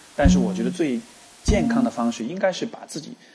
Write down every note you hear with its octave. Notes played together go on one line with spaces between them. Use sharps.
F#3
A#3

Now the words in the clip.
但是我觉得最健康的方式，应该是把自己